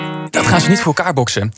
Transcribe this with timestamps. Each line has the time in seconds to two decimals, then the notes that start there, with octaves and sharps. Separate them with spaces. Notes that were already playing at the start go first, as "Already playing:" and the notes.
Already playing: D#3 F#3
0.34 D#2 D#3 F#3
0.44 B3
0.54 G#3
0.64 A#3